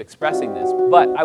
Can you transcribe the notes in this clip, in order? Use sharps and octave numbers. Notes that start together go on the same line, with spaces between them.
F4
G3 C4 D#4 F#4
G4
F#4
F#4
G3 C4 D#4 F#4